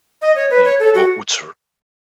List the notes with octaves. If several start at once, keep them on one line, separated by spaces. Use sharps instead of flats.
D#5
C#5
B4
C#5
A4
F#4